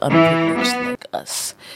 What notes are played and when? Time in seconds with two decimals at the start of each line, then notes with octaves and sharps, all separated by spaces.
0.11 E3
0.57 B3